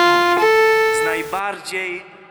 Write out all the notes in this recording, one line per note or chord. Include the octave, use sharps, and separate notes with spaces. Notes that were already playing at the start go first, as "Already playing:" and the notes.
Already playing: F4
A4